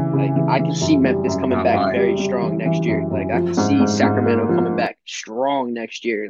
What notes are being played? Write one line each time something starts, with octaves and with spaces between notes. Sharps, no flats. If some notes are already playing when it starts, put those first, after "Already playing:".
Already playing: C#3 E3
C#3
E3
E3
F#2
G3
F#2
F#2
F#2
G3
G3
E3
E3
F#2
F#2
F3
G#2
G#2
G#2
A#3
F3